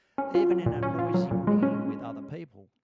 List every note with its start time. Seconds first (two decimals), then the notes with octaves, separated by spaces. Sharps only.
0.18 C#4
0.35 F4
0.51 F#3
0.66 A#2
0.83 C#4
0.99 F4
1.14 F#3
1.31 A#2
1.47 G#3
1.63 C#4